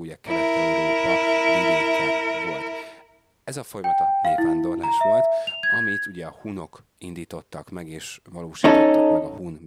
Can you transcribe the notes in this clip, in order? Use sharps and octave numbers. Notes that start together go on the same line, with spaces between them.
E4 A#4
G5
F5
E4
A#5
E5
F7
G#6
C#4 D#4 A4